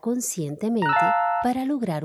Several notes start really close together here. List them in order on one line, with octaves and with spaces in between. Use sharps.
A#5 F#6 E6 A5 F5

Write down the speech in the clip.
conscientemente para lograr